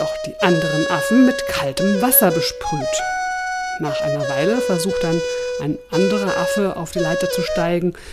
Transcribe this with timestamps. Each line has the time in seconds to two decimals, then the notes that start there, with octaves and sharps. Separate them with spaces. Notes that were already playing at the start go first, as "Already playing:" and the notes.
Already playing: D#5
0.39 D#5
0.43 C#5
1.77 C#5
1.95 B4
2.12 C#5
2.29 B4
2.64 G#5
2.81 D#5
2.99 F#5
3.84 F#5
3.88 D#5
4.19 D#5
4.23 C#5
4.53 B4
4.88 B4
5.92 B4
6.26 C#5
6.96 D#5
6.99 C#5
7.30 B4
7.47 D#5